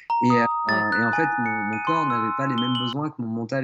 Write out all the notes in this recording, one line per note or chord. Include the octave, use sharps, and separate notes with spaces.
A#5
D#6
A6
F#6
G#5
C#7
D#7
C6
E6
G7
F#7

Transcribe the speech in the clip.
Et, euh, et en fait, mon, corps n'avait pas les mêmes besoins que mon mental